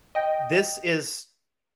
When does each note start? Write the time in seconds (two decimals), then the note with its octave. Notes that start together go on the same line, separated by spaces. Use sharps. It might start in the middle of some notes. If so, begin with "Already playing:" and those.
0.15 D#5 G5